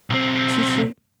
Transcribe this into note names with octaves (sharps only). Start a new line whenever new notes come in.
B1 C4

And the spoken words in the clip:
其实